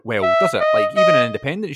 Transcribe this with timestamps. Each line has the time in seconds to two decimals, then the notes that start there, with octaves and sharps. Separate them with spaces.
0.23 E5
0.60 D#5
0.97 D#5